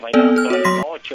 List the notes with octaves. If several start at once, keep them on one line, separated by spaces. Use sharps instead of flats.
B3 C4 A4 D5
A4 F6
F#4 C#5
F#3 C6 A#6 B6